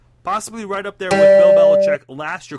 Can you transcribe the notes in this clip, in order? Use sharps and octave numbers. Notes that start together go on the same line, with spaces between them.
G3